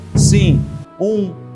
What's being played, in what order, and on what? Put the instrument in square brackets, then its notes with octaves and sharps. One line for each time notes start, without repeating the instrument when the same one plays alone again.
[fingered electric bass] G#1 C#2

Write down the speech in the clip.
sim, um,